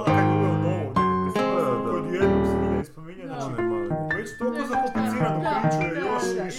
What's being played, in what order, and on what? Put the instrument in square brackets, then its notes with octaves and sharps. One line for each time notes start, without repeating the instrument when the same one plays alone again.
[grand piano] G#2 G5 [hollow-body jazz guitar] D#3
[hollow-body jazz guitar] F#2 [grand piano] C6
[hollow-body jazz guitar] G#3 C4
[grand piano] D#1 G3
[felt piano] F4
D#3
A6
A#3
G5
A2
D#3
A5
D#3
D7
B3
F#3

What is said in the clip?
ono kad je uveo novog nekog da. koji odjednom se nigdje ne spominje, Da. znači mali neki. već toliko šta, zakompliciranu da, priču je da, još da, više